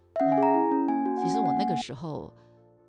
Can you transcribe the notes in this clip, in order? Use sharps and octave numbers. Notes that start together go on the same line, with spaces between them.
E5
C#4 F#5
G#5
G#4 A#5
E4
C#4
A#3 G#5
F#4
F#5
C#4 G#5
F#5
A#3
F#5
A#3 G#5